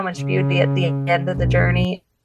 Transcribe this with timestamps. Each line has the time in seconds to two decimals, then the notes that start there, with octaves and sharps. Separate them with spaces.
0.16 C#3
1.34 B1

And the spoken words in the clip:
much beauty at the end of the journey